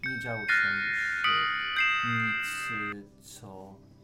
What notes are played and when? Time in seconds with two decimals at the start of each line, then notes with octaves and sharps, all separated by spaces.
0.03 G6 C#7
0.48 F6 F#6 A6 A#6 C7 D#7
1.24 D#6 B6 C#7 D7 F#7
1.76 G6 C7 E7